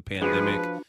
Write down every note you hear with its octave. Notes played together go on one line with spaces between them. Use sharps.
F3 G#3 D4 F#4 B4